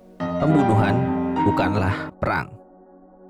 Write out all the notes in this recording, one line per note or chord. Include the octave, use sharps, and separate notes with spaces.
F2 D#5
F5
G3
G5
F2
F2
D#3 A#5
D#3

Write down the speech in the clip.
pembunuhan bukanlah perang.